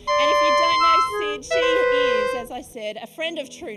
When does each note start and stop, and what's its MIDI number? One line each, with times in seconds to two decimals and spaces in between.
0.08 0.66 74
0.08 1.35 84
0.80 1.03 88
1.10 1.34 68
1.51 2.47 71
1.51 1.62 76
1.62 2.43 72